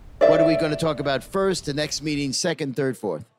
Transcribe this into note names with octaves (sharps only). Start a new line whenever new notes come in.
D5 E5